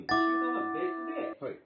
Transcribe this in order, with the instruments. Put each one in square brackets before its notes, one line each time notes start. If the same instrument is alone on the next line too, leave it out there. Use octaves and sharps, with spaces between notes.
[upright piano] E4 F#5 [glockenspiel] D6 A6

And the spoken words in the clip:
1週間前別で、はい。